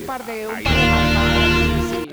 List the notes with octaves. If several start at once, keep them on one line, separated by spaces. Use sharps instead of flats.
D1 D#2 D4 F4 A#4